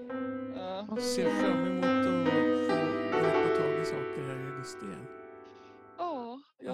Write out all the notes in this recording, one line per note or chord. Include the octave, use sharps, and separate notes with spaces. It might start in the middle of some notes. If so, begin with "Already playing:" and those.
Already playing: B3
C4
B3
B3 D#4
C4
C4
B3 D#4
E4 G4
F#4 A4
E4 G4
F#4 A4